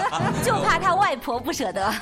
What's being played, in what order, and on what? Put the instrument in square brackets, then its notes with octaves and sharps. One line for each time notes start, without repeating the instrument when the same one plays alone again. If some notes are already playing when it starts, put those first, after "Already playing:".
[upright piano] F1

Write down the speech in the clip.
就怕他外婆不舍得。